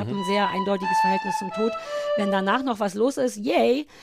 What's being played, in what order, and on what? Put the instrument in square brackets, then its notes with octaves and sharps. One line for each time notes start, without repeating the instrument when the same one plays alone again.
[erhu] B5
A5
E5
D5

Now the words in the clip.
habe ein sehr eindeutiges Verhältnis zum Tod. Wenn danach noch was los ist, yay.